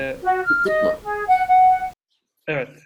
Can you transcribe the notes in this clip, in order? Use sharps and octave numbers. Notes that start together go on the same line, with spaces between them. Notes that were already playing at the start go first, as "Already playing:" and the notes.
F#4
F6
D#5
G#4
F#5
F#5